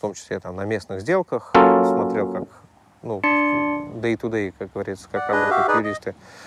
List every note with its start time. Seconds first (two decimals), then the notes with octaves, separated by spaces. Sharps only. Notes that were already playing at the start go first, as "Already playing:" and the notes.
1.55 F#3 A#3 C#4 F4 A4
3.24 D4 D5 C6 C#7
5.15 D5 F#5
5.32 D4 G#4 B4 D#5
5.50 F#4 G4 E5 F5
5.68 D#4 G#4 B4 D5
5.84 D#5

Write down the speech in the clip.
том числе там, на местных сделках, смотрел, как ну, day-to-day, -day, как говорится, как работают юристы